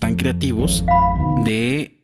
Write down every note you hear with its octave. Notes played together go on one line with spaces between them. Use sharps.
F2
G#1 F2
F5 B5
D2 B2 D#3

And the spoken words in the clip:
tan creativos, de,